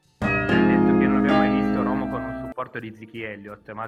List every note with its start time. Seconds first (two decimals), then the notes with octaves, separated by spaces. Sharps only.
0.22 C#2 G2 B2 A#3 D#5
0.49 B1 G#2 C3 F3 C4 F4 G#4
1.29 D#4 G4 E5 F5